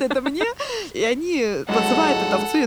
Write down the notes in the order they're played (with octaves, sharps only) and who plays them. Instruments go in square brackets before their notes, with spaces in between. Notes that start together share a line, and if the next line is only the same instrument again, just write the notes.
[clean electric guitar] G#2 F#3 G#3 [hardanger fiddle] A4 F#5